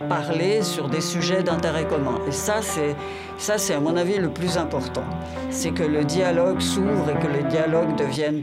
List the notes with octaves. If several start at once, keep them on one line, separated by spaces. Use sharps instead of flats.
D3
D3
F3
F3
F3
E2
G3
G3
G3
G4
G4
G4
G3
B2
E2
E2
B2
E2
C4
F2
D3
C4
F2
D3
E3
E4
A3